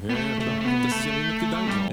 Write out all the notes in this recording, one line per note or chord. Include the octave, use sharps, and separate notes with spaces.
B3
A3
A3
A3
B3
A3
G3